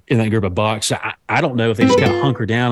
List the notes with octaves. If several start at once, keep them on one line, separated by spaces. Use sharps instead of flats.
C4
B4
A4
F4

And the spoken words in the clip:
in that group of bucks. I, I don't know if they just kind of hunker down.